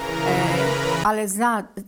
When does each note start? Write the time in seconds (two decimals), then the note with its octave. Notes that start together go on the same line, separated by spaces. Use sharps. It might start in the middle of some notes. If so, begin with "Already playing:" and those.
Already playing: C#3 E3 A#4 A#5
0.29 B4 B5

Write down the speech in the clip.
E, ale za,